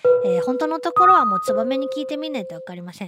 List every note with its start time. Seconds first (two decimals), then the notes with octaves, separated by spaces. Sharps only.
0.05 B4
0.96 D#6
1.48 C5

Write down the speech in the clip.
えー、本当のところはもうツバメに聞いてみないと分かりません。